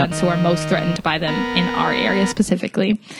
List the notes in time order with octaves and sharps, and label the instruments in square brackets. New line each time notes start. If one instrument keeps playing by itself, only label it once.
[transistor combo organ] D#3
B3 A#4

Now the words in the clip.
ones who are most threatened by them in our area specifically.